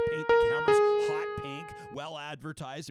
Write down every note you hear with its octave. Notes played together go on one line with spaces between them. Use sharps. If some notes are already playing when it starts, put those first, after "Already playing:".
Already playing: A#4
A#4
G#4